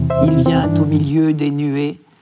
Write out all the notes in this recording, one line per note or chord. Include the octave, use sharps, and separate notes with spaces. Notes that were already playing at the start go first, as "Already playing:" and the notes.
Already playing: E2 C3 E3
C5 E5
C4 E4
C4
G2 E3 D4